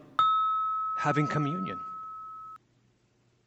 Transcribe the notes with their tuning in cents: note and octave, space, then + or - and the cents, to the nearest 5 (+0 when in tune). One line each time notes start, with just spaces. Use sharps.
E6 -35